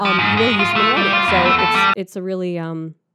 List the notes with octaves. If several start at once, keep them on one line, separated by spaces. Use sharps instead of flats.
F3
G#2
G#3
F4
A3
G3
F4
E2
A3
A4
G3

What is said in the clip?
um, you will use them in writing so it's it's a really um